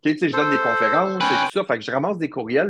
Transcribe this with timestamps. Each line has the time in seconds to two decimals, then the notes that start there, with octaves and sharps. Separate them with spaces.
0.33 A4 C5
1.21 C#4 B4 G5 G#5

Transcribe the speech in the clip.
Tu sais, je donne des conférences et tout ça, fait que je ramasse des courriels,